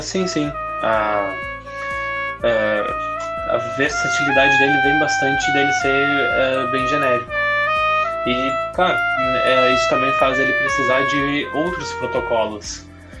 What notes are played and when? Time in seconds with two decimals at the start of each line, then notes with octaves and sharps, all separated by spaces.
0.16 E5
0.54 D#5
0.92 C#5
1.67 C#5
2.42 D5
2.80 D#5
3.17 E5
3.92 F5
4.29 G#5
4.67 G5
5.05 G5
5.42 F#5
5.80 F5
6.54 D#5
7.30 D5
7.67 D#5
8.05 E5
8.80 F5
9.17 E5
9.55 E5
9.92 D#5
10.30 D5
10.67 C#5
11.43 C5
11.80 A#4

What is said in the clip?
sim, sim. A, a, a versatilidade dele vem bastante dele ser é, bem genérico. E, claro, é, isso também faz ele precisar de outros protocolos.